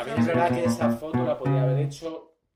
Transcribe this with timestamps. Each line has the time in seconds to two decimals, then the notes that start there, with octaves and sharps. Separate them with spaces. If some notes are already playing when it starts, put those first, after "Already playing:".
0.17 A#2
0.34 B2
0.50 B2
0.65 A#2
0.81 A#2
1.14 B2
1.46 C#3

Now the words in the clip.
También es pero- verdad que esa foto la podía haber hecho